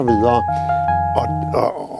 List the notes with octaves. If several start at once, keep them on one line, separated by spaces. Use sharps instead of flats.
F2 G#5
G#5
D#3 F5
F5
F2 G#5
D#3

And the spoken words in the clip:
Og, og,